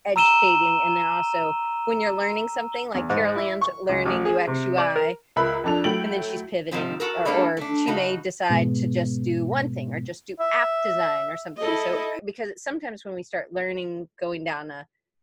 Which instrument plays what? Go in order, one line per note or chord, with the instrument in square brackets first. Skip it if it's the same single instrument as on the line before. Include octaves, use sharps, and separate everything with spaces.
[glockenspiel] A#5 E6 D#7 E7 G7
[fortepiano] E2
G#2
E4
C#6
C#2
A1
G#4
C3
D5
A#4
[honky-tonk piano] C#2 A#4 B4 E5 B5 F#6
F2 F3 D4 A4 F7
F#3 A3 E4 G5 D7 F#7
[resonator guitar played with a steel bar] G#2 C3 F3 C4
F#4 A4 A#4
G3 G#3 A#3 D4 A4
A3 D4
C#3 D#4 F#4
[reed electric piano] G#2 B2 G#3 B3
[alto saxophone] E5
[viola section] E4 A4 D#5